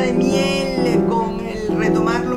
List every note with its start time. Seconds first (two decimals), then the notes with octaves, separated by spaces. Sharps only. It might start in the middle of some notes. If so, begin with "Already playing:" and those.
Already playing: F3 G3
0.16 F3 G3
0.31 F3 G3
0.77 E3 F#3
0.93 F3 G3
1.69 E3 F#3
1.84 E3 F#3